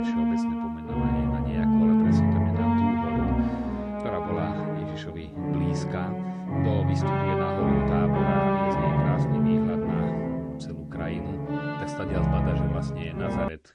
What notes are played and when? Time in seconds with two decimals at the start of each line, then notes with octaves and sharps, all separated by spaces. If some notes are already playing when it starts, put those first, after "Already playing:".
Already playing: A#3
0.87 C#2 B2 A#3
1.43 A3
1.98 F#2 C#3 E3
2.55 A#3
3.11 C2 B2
3.66 G#3
4.23 G2 D#3
5.34 F2 D3 F#3
6.46 F#2 C#3 E3
7.02 G3
7.58 C#2 C#3 E3 G#3
8.14 G3
8.69 D2 C#3 E3
9.25 A3
9.81 D2 C3 E3
10.92 D2 C#3 E3
11.48 D4
12.04 C#2 C#3 E3 G#3
13.15 C2 A#2 G3